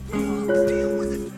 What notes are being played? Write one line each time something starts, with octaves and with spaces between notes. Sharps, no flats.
G#3 C#4
F4 C#5 F#6